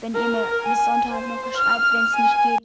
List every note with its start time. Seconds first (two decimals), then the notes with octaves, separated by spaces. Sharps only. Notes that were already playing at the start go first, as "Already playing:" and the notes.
0.15 A#4
0.62 G#5
1.11 C5
1.57 F6
2.14 G#5